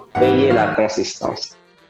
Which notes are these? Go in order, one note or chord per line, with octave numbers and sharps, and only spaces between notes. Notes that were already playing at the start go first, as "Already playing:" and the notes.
G#1 G#2 E3 G3 A#3 F#5
D#3 F#3 A3 F5